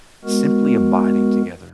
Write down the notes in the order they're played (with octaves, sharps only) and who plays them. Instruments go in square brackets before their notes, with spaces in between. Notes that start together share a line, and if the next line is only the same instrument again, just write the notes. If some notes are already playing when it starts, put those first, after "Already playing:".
[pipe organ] G#3 B3 F#4 A#4